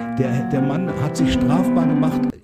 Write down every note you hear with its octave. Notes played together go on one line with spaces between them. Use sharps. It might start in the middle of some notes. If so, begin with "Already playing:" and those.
Already playing: A#2
F#3
C3
E3 G3
C3 C4
B3
E3 G3 C4
B3
D3 C4
B3
C4
G3 B3